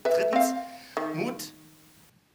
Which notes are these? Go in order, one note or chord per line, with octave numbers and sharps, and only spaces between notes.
B4 E5
C4 F5
D#3